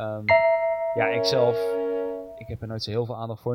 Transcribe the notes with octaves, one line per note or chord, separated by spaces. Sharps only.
E5 A#5 C7
C#4 A#4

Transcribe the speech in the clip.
Um, ja, ik zelf ik heb er nooit zo heel veel aandacht voor.